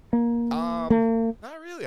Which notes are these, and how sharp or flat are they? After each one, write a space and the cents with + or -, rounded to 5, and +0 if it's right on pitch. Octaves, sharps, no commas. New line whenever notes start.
A#3 +15
A#3 -45